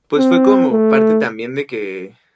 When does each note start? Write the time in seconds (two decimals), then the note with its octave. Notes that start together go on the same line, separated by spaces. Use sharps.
0.18 C4
0.72 A3